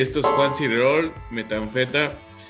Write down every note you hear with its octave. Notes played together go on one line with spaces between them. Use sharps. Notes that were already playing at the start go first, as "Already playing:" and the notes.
G#4 A4 C#5 B5 C6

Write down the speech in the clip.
Esto es Juan Cirerol, metanfeta.